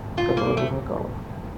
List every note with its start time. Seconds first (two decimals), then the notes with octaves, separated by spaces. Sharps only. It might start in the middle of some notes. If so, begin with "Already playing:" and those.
0.17 A#2 F4
0.37 A#3
0.43 A#2
0.57 A3